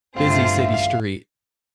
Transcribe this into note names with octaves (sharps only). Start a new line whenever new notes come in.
G2 D3 A3 C4 F4 F5
E5
F5
E5
F5